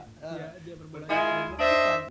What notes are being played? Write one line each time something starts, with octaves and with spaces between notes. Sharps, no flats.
G#3 E4 F4 G#5
D4 C5 D#5 E5